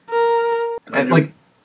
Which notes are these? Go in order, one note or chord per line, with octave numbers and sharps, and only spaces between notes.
A#4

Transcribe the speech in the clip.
and, knew- like